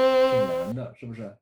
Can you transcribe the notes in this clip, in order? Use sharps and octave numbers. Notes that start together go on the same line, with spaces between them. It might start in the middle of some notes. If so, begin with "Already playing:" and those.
Already playing: C4